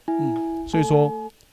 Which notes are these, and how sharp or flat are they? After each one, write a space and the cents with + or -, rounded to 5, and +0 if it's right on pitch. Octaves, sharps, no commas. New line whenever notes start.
E4 +0 G#5 +0
A3 +25 A4 +0 G#5 +40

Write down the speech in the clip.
嗯所以说，